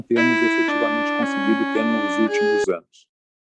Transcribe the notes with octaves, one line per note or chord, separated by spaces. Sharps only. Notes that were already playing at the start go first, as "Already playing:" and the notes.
E4
D4
C#4
D4
G#4